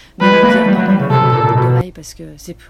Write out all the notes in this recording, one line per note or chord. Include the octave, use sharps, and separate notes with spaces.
G3 B4
G#3
A#3
A3
G3
F#3
G3
C#3
C3 A4
B2
A#2
A#2
B2